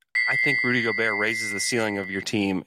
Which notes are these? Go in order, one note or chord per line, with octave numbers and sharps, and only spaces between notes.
B6 C7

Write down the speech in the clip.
I think Rudy Gobert raises the ceiling of your team